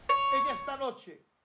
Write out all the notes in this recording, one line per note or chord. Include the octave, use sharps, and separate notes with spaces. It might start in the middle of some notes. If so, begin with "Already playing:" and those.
C#5